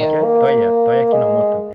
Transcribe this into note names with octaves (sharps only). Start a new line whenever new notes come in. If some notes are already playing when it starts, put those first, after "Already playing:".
Already playing: D#3
A#3
A#3
G#3